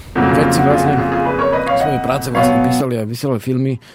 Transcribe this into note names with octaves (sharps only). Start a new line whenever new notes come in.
F2 C#3 F#3 A#3 F#4 A#4
F4 G#4
F4
F#4
F4 G#4
F#4
F4 G#4
F4 G#4
G#4 B4
A#4 C#5
B4 D#5
C#5 F5
D#5 F#5
B2 F#3 B3 C#5 F5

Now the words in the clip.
veci vlastne svoje práce vlastne písali a vysielali filmy